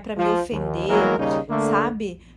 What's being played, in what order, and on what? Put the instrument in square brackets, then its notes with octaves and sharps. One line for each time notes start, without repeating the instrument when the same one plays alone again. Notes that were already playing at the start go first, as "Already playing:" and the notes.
[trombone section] F3
D#2
E3 F#3 G#3 A#3 B3 A#4
D#2 C#3 G3 A#3 D#4
D3 A3 A#3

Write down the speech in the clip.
para me ofender, sabe?